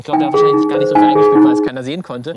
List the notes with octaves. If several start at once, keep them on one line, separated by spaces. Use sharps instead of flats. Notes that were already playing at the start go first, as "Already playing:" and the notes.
D#4 G5
G#4
D#4
C5
D#4 G#5
G#4
D#4